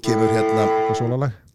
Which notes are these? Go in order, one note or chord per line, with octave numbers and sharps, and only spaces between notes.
A2